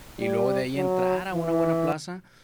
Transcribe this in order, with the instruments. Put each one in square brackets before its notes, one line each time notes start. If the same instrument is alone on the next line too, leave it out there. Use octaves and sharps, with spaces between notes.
[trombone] G3
F#3
E3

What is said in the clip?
y luego de ahí entrar a una buena plaza.